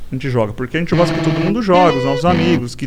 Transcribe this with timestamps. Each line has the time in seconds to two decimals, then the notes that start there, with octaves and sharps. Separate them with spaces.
0.93 D#3 E4
1.74 D4
1.89 B4
2.28 G2 B3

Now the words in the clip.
A gente joga, porque a gente gosta que todo mundo joga, os nossos amigos, que,